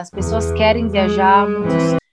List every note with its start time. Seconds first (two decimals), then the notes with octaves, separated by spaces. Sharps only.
0.14 E2
0.94 G#3
1.64 E3 C4